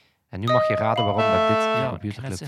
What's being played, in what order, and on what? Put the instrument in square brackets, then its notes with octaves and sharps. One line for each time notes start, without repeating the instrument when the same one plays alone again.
[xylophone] D#5 D#6
F5 B5
[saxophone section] A3 E5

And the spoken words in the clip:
En nu mag je raden waarom dat ik dit in Ja, kan Computerclub wat is